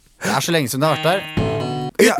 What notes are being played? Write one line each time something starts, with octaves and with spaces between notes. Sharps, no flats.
D#3
A1 A2 D3
B2